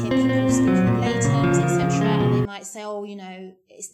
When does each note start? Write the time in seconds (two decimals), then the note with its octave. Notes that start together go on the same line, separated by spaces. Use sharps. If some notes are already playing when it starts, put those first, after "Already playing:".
Already playing: A#2
0.11 C4
0.29 C4
0.49 A#2
0.67 F#3
0.87 A#2
1.06 A#3
1.25 C#3
1.44 F3
1.63 F3
1.83 C#3
2.01 G#3
2.20 B2